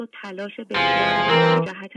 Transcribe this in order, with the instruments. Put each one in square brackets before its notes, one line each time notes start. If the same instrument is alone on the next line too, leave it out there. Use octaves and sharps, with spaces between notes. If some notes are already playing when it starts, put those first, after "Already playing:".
[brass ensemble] E2 C3 G#5 [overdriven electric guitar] F3
[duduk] E3 [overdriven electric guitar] C4 [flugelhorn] A#4